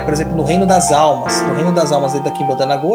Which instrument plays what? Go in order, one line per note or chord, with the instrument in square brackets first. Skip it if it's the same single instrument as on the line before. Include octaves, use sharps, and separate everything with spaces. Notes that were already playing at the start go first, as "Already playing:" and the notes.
Already playing: [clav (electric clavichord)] C2 A#2 G3 A#3 [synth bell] G5
[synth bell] F5
G5
A5
A#5
[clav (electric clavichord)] F3 A#3 E4 A4 [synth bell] A5
[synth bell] A5
A#5
A5
G5
G5